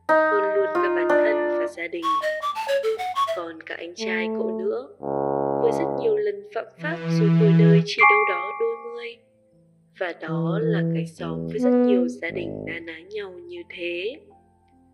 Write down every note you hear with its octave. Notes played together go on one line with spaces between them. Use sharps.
D#4
F4
D4
C#6
D#5
D6
A5
C#5
A4
F#5
C#6
E5
A3
C#2
E3
G#5 C#6 D6 C7 D7
E3
E3
E2
B3
G#1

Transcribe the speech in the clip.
hơn luôn cả bản thân và gia đình. Còn cả anh trai cậu nữa, với rất nhiều lần phạm pháp dù tuổi đời chỉ đâu đó đôi mươi. Và đó là cái xóm với rất nhiều gia đình na ná nhau như thế.